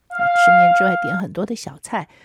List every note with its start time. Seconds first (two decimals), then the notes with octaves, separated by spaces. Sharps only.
0.13 F5